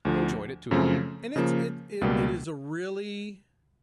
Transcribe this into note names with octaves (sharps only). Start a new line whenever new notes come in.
D2 D3 F3
F#2 C#3 F3 A3 C4
C#3 F3 A#3
C#2 B2 G3 A#3